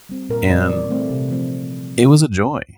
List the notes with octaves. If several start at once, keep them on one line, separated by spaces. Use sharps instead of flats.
G3 C4
A#2 A#4
G3 C4 D5
E3 D5
A3 C4
C3
F3 A3 C4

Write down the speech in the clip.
And it was a joy